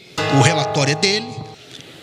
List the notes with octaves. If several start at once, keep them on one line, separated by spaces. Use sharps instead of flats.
A2 D#3 G#4 B4 E5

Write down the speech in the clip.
o relatório é dele,